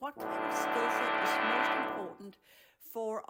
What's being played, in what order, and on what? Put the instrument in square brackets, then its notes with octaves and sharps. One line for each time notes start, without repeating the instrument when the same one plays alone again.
[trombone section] B1 A2 D3 D4